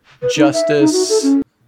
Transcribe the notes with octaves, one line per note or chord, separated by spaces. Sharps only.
B4
D#4
E5
D#4
F#4
A4
C#4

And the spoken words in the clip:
justice